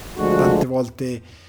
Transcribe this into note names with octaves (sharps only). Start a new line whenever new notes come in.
D2 D3 F3 G#3 F#4